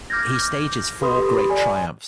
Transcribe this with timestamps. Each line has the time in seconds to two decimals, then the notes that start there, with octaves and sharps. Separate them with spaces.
0.10 D6 F6 G6 G#6 A#6
1.01 G4 A4 B4 B5 C6 D#6
1.50 D5 G#5